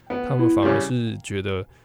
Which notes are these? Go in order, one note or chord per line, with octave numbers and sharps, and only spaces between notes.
B3
E4
C#3 G3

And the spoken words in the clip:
他们反而是觉得。